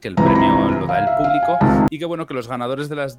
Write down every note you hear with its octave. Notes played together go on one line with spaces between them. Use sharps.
C#2 C3 E3 A#5
B5
A#5
F5
E5
F5
G#5
C#2 C3 D#3 A5